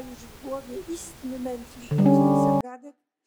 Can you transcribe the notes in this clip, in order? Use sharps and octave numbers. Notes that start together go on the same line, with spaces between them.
D3
G3
C#4